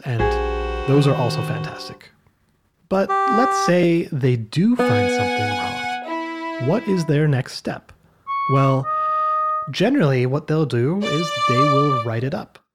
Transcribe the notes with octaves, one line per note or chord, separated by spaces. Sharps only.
A#1 G2 F#4 G#4 C5
D#3
G4
B3 F#5 G#5
E4
C#6
D#5
D5
D6